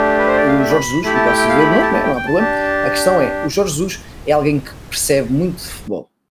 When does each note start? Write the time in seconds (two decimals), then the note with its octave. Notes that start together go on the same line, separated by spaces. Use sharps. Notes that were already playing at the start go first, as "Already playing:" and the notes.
Already playing: A3 D4 G4
0.19 B4
0.27 C5
0.37 D5
0.48 F5
0.59 E5
0.70 B5
1.04 A3 E4 G4 B5
1.15 A5
1.26 G5
1.37 G5
1.49 F5
1.59 B5
1.71 B5
1.82 A5
1.93 A5
2.04 G5
2.16 G5
2.26 A5
2.38 D4 G4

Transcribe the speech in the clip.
uh, o Jorge Jesus, e posso dizer o nome, não, é? não há problema, a questão é, o Jorge Jesus é alguém que percebe muito de futebol